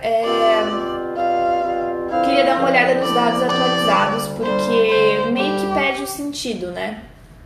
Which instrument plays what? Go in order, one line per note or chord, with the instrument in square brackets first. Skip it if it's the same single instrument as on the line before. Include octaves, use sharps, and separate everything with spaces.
[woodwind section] B2 G3 C4 F4 [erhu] D5
[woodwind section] B2 G3 C4 F4
[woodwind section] B2 G3 C4 F4 [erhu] F5
[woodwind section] B2 G3 C4 F4
[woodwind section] G2 D3 F3 C4 E4 [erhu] F5
[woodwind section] G2 D3 F3 C4 E4
[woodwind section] G2 D3 F3 C4 E4 [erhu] D5
[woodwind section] G2 D3 F3 C4 E4 [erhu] D5
[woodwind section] D2 D3 G3
[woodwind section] D2 D3 G3 [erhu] C5
[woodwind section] D2 D3 G3 [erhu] C5
[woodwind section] D2 D3 G3 [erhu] G4